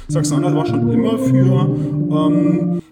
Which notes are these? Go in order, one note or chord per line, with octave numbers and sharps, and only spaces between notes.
D3
D3
F4
F4
A#2
A#3
C4
C4
C3
G3
D3
D3
D3
F3
D4
F3
F3
F3